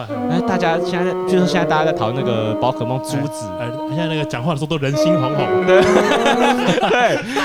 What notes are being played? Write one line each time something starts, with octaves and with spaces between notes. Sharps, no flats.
D4
B3
A#3
F3
F#3
F3
F#3
D#3
D3
D#3
F3
F#3
G#3
D4
D#4
D#4
D#4
G#3
F#3
F#3
G#3
A#3
B3
F3